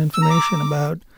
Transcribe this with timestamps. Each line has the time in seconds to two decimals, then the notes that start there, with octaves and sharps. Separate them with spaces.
0.14 E6
0.22 A#5
0.30 D6